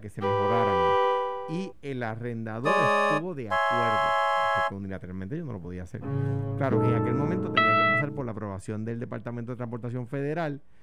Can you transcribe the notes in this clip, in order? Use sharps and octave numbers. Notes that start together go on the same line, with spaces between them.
G4 B4
G#3 C#5 D5 D#6
C#5 E5 G#5 C6
A1 C#3
F#2 A#2 G#3 D#4 A4
E5